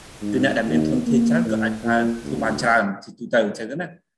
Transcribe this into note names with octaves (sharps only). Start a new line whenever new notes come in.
G#2
D#2
A#3
A2
A#2
D2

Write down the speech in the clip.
គឺអ្នកដែលមានធនធានច្រើនគាត់អាចប្រើធ្វើបានច្រើនជាទូទៅអញ្ចឹងណា